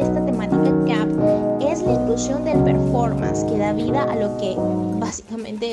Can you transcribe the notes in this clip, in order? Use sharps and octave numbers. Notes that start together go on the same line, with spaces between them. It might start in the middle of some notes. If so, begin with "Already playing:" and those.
Already playing: B1 B2 F#3 D#4 B4
D#3 F#3 C#4
B2 G#3 D#4
B1 B2 B3
C#2 B2 F#3 C#4 F#4
G#2 D#3 G#3 D#4 F#4
B2 G#3 B3
G#2 F#3 D#4 B4